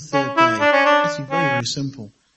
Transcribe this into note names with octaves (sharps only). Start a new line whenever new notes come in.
C#4
E4
D4
C#4
D4
C#4